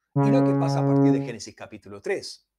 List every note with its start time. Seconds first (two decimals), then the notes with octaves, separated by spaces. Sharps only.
0.15 C#3